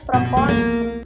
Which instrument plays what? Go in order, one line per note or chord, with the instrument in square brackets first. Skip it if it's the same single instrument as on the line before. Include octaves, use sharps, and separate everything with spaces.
[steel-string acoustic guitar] B2
B2
A#3
A#3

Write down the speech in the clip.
propósito